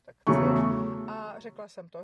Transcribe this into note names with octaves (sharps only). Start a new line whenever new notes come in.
E2 C#3 F#3 A3 C#6